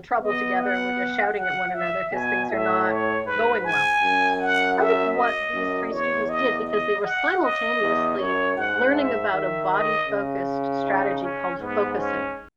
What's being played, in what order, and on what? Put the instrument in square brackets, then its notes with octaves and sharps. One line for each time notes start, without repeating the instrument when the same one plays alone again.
[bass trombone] B3 [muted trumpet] D#5
[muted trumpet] F#5
F#5
E5
[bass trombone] B2 [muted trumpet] G#5
[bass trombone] A2 [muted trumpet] E5
[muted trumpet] C#5
[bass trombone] G#2 [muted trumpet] B4
[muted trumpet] G#5
[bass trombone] F#2
[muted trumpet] F#5
E5
D#5
[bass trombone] F#2
[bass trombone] E2 [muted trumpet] C#5
[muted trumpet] D#5
D#5
F#5
D#5
[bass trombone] E2
[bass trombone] F#2 [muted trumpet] C#5
[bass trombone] G#2 [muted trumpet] F#5
[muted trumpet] E5
[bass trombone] D#3
[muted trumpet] D#5
[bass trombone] C#3
[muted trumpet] D#4
C#4
[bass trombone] G#2 [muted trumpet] B3
[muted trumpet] C#4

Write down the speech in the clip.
trouble together and we're just shouting at one another because things are not going well. Part of what these three students did, because they were simultaneously learning about a body focused strategy called focusing,